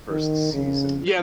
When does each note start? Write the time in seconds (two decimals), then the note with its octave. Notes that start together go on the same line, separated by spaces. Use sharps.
0.10 D#3
0.54 C#3